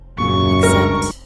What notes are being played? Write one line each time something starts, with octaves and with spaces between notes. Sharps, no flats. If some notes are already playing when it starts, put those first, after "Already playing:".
D#1 F#2 A#2 C#3 C#6
C#2 G2 A#4